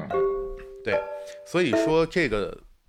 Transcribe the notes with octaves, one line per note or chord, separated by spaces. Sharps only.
G4 C5 F5
B4 D5 A5
E4 A4 E5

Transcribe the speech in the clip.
嗯，对，所以说这个